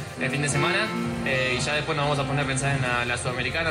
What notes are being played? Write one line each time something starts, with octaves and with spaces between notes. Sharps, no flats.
E2
F3 F4 A4
F3 A#3
D#5
C4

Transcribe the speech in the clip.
el fin de semana. Eh, y ya después nos vamos a poner a pensar en la, Sudamericana.